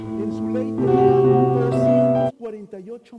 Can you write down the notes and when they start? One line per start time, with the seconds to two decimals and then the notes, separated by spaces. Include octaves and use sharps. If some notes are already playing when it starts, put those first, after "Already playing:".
Already playing: A2
0.30 A2
0.78 C3 G4
0.87 F#4
0.98 G4
1.24 C3 F#4
1.71 B3 E5
2.15 G5